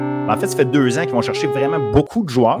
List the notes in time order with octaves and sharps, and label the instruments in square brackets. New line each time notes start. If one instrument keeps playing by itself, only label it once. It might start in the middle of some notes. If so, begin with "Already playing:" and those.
Already playing: [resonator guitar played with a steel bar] C3 [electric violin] D4
[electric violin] F#4
G4
G#4